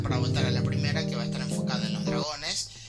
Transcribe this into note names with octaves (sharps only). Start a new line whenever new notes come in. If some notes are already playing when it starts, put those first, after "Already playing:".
Already playing: G2 A#2
C3 D#3
D#3 G3
D#3 G3
F3 G#3
D#3 G3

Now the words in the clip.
para votar a la primera, que va a estar enfocada en los dragones.